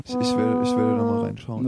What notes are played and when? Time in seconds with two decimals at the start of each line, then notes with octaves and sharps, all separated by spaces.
0.11 B3
0.97 A#3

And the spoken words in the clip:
Ich, ich werde ich werde da mal reinschauen.